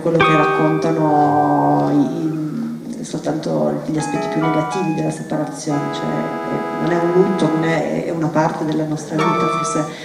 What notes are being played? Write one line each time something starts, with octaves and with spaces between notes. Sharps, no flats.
G4 C#6 D#6
B3 D4 G#5
G#4 E5
F#5 B5 D6 F6
G#5
A6
C#4
B3 E4 G#4
A#4 E5 A5 C#6 D6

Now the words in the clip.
quello che raccontano i, soltanto gli aspetti più negativi della separazione, cioè è, non è un lutto, non è, è una parte della nostra vita, forse